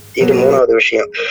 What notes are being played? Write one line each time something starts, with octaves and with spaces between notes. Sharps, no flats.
B2 F#3 A#3
A#3
B3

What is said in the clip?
இது மூணாவது விஷயம்.